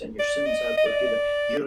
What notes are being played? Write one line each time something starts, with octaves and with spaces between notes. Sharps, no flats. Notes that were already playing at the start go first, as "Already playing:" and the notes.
D5
D#5
D#5
D5